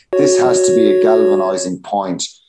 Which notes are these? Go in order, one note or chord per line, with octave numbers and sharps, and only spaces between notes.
F#4 C#5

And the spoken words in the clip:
This has to be a galvanising point